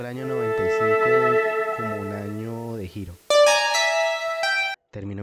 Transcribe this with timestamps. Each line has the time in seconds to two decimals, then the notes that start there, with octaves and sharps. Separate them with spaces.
0.21 A4 E5
3.30 D5
3.46 G#5 A#5
3.74 E5 B6
4.43 G5